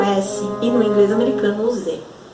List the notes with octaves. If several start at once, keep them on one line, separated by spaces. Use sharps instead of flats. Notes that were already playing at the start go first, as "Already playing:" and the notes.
C3 G#3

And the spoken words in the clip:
S e no inglês americano o Z,